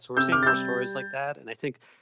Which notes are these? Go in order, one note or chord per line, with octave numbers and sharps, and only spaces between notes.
C3 E6 G6
D6 F6
A6
G3 E6 G6